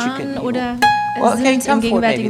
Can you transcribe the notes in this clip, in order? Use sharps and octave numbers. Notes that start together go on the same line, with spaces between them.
G#5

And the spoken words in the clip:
you can- oder Well, okay, come forward maybe,